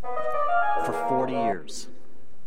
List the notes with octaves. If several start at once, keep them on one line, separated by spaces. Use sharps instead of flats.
B3
D#5
D5
F5
G#5
E2
A#3
F#2
C#3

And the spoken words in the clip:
For 40 years,